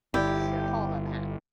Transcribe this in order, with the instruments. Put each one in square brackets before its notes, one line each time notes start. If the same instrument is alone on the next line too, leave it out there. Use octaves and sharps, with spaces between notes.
[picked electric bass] G1 [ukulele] E4 D5 [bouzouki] G4